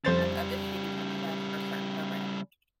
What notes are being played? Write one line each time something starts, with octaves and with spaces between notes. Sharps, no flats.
F2 C#3 G3 C5 A6